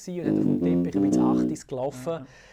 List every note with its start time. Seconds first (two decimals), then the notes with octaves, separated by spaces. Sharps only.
0.24 G#1
0.44 G1
0.61 F2
0.94 G2
1.11 B1